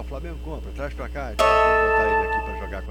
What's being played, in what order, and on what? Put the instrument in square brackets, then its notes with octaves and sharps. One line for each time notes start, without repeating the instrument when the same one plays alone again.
[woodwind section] A4 A5 [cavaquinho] C#5 D#5 E5